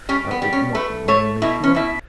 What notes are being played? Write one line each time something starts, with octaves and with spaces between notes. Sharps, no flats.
G3 C#4
B3
G3
C#4
A3 B4
A3 C#5
B2 E4
C#4
B2 E4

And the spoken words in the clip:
Ah, mes choix